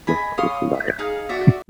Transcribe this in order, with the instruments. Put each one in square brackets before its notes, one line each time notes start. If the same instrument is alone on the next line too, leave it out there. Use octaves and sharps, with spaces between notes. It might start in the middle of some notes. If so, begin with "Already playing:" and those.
[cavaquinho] D#5 G#5 B5
C#5 F5 C6 D#6
E5
D#4 G#4 F5
F#4 D5 E5